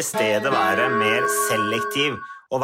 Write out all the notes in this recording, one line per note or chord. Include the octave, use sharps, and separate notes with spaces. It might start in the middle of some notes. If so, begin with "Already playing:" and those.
G#3
G#3 E4 C#6 F#6 G6